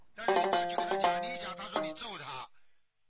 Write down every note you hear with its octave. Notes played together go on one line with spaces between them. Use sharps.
G3
F3
G3
F3
F3
G3
F3
D#3